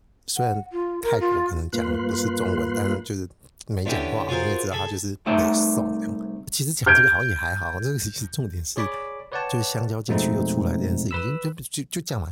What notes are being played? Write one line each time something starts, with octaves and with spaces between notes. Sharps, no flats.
F#5
F4
A#4
F4
G2 A#3 F4 B4 C6 F#6
D3 E3 B3 C#4 E4 G4
B3 F4 F#4 G#4 A#4 C5
G#4 A4 G#5 B5
C2 A3 D#4 D5 E5 G5
F6 G6 G#6 D7
G#4 C#5 D5 B5 D6
B4 C#5 D5 F#5 G5 A5
F2 B2 G#3 A3 C4 D#4
B4 B5 E6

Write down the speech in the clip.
虽然。泰国可能讲的不是中文，但是就是没讲话，你也知道他就是没送这样。其实讲这个好像也还好，这个其实重点是就是香蕉进去又出来这件事情，就就就就讲嘛。